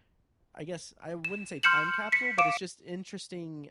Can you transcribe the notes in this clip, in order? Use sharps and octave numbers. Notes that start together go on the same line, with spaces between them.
E7
C6 F6 G6 C#7 E7 F#7
B6 C#7
F5 D6 D7 E7